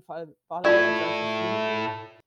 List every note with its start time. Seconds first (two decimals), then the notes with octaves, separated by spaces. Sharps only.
0.65 E4 F4 A4 D5